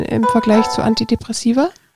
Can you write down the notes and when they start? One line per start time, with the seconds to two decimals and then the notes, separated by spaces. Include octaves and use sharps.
0.23 B4
0.52 C3 F#3 B3 A4